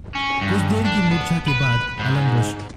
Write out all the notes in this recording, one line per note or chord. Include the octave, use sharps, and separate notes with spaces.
C#4
G2
D4
B3
B4
G#2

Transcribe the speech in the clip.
कुछ देर की मूर्छा के बाद अलम्बुश